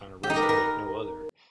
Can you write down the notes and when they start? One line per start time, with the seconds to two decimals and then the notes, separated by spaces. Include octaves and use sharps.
0.23 G4
0.30 D#4
0.36 A#4
0.42 B4
0.49 A#4